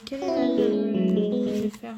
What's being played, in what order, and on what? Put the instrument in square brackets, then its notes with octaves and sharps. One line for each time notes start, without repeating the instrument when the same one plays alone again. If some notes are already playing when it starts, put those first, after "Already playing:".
[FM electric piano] F#4
E4
C#4
B3
G#3
C#4
F#3
G#3
B3
G#3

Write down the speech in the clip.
quelle est la, Je vais faire